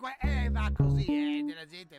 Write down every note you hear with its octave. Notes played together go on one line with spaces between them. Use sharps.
C#2
D1 C#3
D4